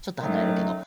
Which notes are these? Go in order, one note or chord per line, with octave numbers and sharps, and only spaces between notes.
A2 D#3 F#3 A3 C#4 D#4